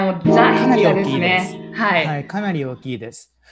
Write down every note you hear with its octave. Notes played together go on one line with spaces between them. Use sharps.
E3 A3 D#4 E4 F#4 G4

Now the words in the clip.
もうザ・壁画ですね。はい、はい、かなり大きいです。